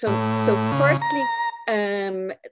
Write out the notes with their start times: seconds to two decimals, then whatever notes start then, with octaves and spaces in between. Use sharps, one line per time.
0.07 A2
0.72 C#3
1.02 A#5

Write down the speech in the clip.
So so firstly um,